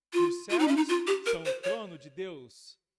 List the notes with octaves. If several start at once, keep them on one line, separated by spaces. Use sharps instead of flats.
F4
F4
D#4
C#4
D#4
F4
G4
A#4
C5
C#5